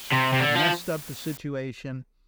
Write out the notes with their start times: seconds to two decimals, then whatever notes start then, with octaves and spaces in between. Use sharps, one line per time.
0.12 C3
0.33 C3
0.41 D3
0.56 F3